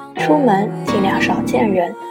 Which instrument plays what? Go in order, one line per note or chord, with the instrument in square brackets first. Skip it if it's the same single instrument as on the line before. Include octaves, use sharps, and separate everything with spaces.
[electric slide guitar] E3 F4 F#4 [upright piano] A#4 B4 G5
[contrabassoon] D1 [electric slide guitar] A#2 D5 [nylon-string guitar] E3 A#4 [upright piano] C#6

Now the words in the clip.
出门尽量少见人，